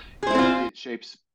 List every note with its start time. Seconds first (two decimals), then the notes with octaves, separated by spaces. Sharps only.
0.23 G#4
0.27 C5
0.31 E4
0.35 C4
0.39 F4